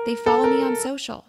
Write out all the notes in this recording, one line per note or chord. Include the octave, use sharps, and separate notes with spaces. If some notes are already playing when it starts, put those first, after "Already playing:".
Already playing: A#4
A4
A#4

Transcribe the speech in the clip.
They follow me on social.